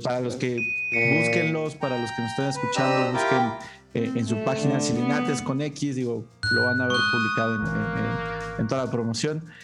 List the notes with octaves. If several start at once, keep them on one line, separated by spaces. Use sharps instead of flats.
D#7
A#2 B6 C#7 D#7
G5 A#5
B4
C4 D4 G4 D#5 A#5 E6
E4 F4 G4 A#4 G5 D6
C4
A3
D3
B3
G#2 F#6
G#3 C#6 D#6 F#6
G#1 E3 A#3 C#4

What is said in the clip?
para los que búsquenlos para los que nos estén escuchando, busquen eh, en su página Silinates con X, digo, lo van a ver publicado en, toda la promoción.